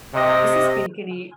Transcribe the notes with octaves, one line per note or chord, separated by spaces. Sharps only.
C3 D#5